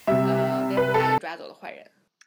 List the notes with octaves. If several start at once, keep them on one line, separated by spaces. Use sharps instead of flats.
C3 G3 E5
B4
A4